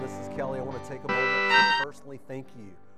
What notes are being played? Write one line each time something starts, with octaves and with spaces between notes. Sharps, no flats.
G3 B4 E6
A#5 G6